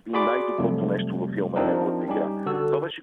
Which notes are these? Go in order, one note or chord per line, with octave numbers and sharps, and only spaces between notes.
F#4 G#4 D5 B5 C6 D6
F2 C3 F#3 G3 A3
F3 C4 D4 D#4 A#4
G3 C#4 D#4 G4
D3 F#4 A4 E6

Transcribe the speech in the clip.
би най-доброто нещо във филма е неговата игра. Това беше